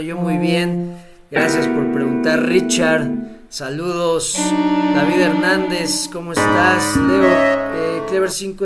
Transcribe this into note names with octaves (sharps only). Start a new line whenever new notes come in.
F3
A3 B3 E4 F#4 G4 A#4
F#3 D4 D#4
G#2 D5 B5
C#4 A#4
C#5 D#5 E5
A3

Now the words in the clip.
Yo muy bien. Gracias por preguntar, Richard. Saludos. David Hernández, ¿cómo estás? Leo, eh, Clever 5